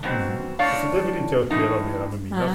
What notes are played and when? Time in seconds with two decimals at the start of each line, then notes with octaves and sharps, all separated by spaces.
0.03 G#2 B2 F#3 C4
0.59 A2 D4 C#5 D5 F5
1.50 A2 E3 D#4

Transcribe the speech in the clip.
Mm. Så det vill inte jag uppleva mera med mina.